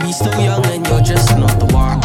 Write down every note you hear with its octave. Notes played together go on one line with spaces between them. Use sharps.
G#2
A#2
B2
A#2
B2
A#2
A#2
G#2
F#2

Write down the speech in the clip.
We still young and you're just not the one.